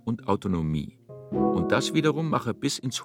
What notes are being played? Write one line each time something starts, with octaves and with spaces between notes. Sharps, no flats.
G#3 E4 F#4 B4